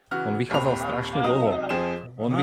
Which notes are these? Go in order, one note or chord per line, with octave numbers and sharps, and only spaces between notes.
C#3 E3 F#4 F6
D#1 D#2 C4 B5 F7
C#2 C3 F#3 D#4 D#6
F2 F3 G#4 C5 G5 E7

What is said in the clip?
On vychádzal strašne dlho. On Aha.